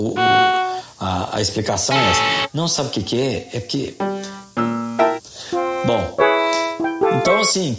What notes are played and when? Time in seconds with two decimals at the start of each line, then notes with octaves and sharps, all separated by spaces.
0.17 F#4
1.91 C#4 A4
4.00 G3
4.57 A#2 E6
4.99 E4 A#4 E5 G5 A5
5.53 C4 F4
6.18 E4 G#4 B4 C#5
6.80 E4 G5
7.01 F4 G4 A4
7.25 C5 E5 C#6